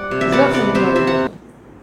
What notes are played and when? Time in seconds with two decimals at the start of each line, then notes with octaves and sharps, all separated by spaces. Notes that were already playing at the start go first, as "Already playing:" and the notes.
Already playing: G3 D5 F#5
0.11 C3
0.21 E5
0.32 B3 D5 F#5
0.53 B3 D5 F#5
0.75 C3 C5 E5
0.95 C3 E5
1.07 F#5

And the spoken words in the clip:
אז לא יכולים להוריד אותו.